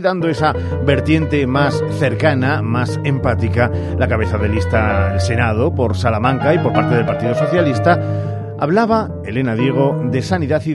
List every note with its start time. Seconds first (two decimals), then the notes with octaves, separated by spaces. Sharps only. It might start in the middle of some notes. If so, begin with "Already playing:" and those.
0.20 D3 B4
0.37 F2 A#4
0.54 F2 B4
0.71 D3 B4
0.88 F2 A#4 D5
1.05 F2
1.22 F2 B4
1.38 D3
1.54 D#3 D5
1.65 B4
1.72 G#2 A#4
1.82 B4
1.89 G#2
2.05 G#2
2.23 G#2
2.38 D#3
2.55 G#2
2.72 D#3
2.88 D3 A#4
3.06 D3
3.22 F#2
3.39 D3
3.57 D3
3.73 F2
3.89 F2
4.06 D3
4.23 F2 A#4
4.40 F2 B4
4.56 F2 B4
4.73 F2 B4 D#5
4.89 F#2 D5 F5
5.07 F#2
5.23 F#2
5.40 D3
5.57 F#2
5.74 F#2
5.91 F#2
6.07 D3
6.23 D#3 D#5 F#5
6.40 G#2 F5 G#5
6.57 D#3 F5 G#5
6.75 D#3 D#5 F#5
6.91 D3 F5 G#5
7.08 D3 D5 F5
7.24 D3 B4 D#5
7.37 D#5
7.41 D3 D5 F5
7.57 G#2 D5 F5
7.74 G#2
7.91 D#3
8.09 G#2
8.25 D3
8.41 D3
8.58 D3
8.75 D3
8.91 F2
9.09 D3
9.26 D3
9.43 D3
9.59 D#3 B4
9.76 D#3
9.92 D#3
10.09 G#2
10.26 F#2